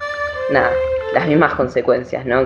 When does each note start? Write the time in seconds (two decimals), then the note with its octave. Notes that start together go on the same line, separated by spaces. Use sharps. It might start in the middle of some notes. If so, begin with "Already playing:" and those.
Already playing: D5
0.36 C5
1.01 A4